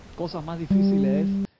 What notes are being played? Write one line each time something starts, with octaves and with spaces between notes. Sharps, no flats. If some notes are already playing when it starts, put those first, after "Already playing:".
G3